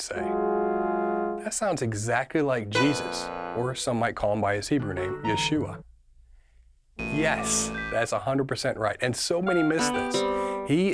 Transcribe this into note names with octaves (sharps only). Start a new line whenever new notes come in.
F#3 G#3 F4 F#4 G#4
F2 A#2 B4
D3 G3 F#6
F#4 A#5 E6 F#6
E3 F#3 A3 A#5
G2
A1 A#2 A3 D#7
D6
G6 B6
F5
D3 B3
G4
G3 C4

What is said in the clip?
say. That sounds exactly like Jesus or some might call him by his Hebrew name, Yeshua. Yes, that's 100% right. And so many miss this. He